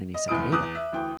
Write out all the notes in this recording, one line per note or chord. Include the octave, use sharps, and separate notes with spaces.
D#5
F1 E2 A2 D#6 D7
E2 D6 D#6 F#6
E5
D2 E3 G5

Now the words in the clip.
en esa carrera.